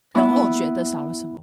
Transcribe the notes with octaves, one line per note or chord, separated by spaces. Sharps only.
B3 E4